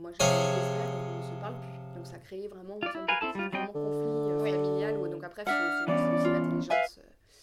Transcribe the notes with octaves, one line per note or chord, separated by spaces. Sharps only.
C3 F3 G#4 C#5 G#5
F4 D5
E4
A#4 B4 F5 G#5
C4 E4 A4 A5
G3 F4
F#3 G3 C4 D#5 G5
D3
D4 E5 F#5 F6
E3 B3 C#4 D5
F4
B4 E5 F5 G#5